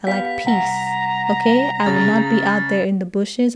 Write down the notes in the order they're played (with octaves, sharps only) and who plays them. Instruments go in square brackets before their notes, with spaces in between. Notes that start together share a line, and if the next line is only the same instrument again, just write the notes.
[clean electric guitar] B3 G4 F5 [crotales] B6
[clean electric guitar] C2 F#5 [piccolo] A#5
[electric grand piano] C#3 [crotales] A6